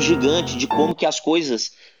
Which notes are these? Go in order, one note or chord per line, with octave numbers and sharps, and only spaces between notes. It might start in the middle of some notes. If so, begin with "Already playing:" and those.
Already playing: F1 E2 C3 A#4
A2 G3 A#3 A5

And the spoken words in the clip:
gigante de como que as coisas